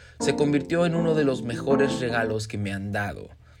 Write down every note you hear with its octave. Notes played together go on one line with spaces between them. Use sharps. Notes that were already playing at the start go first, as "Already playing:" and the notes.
F2 A#3 D4
C3 F3
F2
C3 F3
D2 A3 C4
C3 E3
D2
C3 E3
E2 A3 C4
E3
E2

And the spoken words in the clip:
se convirtió en uno de los mejores regalos que me han dado.